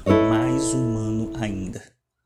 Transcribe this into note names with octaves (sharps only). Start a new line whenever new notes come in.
E4 A4 B4 C#5 D#5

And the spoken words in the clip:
mais humano ainda.